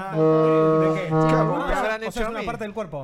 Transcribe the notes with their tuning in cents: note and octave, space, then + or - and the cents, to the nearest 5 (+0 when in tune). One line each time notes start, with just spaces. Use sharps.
D#3 +30
D#3 +25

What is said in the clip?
Nah, de fotos. ¿de- tipo, de qué? che, o sea, es una parte del cuerpo.